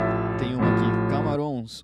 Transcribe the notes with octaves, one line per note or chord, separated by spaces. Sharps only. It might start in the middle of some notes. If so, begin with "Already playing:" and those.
Already playing: A1 A2 F3 E5
A1 A2 F3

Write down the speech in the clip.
Tem uma aqui. Camarões,